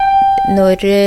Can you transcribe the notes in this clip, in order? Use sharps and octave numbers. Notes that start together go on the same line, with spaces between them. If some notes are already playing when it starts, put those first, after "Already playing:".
Already playing: G5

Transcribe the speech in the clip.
når